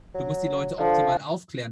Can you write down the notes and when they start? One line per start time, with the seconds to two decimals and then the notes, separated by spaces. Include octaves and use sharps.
0.15 F#3
0.80 D3 F3